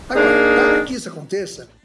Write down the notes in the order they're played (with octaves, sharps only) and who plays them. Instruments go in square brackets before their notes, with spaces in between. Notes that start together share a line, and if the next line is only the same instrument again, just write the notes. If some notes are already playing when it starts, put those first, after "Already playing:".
[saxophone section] A#3 D4 D#4 G#4